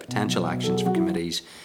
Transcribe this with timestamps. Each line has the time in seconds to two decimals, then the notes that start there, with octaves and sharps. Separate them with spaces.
0.08 B2
0.28 F#3
0.48 B2
0.64 F#3 A4
0.74 G#4
0.85 F#3 F#4
0.96 E4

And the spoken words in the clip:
potential actions for committees